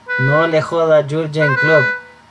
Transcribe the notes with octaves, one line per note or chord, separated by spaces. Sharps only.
B4
B4
C5
B4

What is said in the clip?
No le joda a Jurgen Klopp.